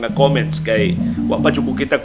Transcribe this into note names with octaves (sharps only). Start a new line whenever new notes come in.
G#3
D#2 D3 D#3 G3
F2 D3 F3 G#3
G3 A#3
A#3 D4
F2 D3 A#3 D4
A#3
G#3 C4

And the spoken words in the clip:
mga comments kay wa pa jud kitag